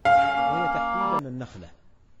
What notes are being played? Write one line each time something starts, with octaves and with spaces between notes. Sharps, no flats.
C#4 F5
A#3
A#3
G3